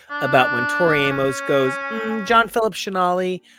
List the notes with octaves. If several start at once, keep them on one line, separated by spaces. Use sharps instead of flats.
D4
C#4
C#4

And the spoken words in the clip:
about when Tori Amos goes, mm, John Philip Shenale,